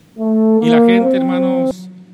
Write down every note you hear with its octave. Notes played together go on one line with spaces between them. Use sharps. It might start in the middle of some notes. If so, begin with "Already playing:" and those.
A3
A#3
C4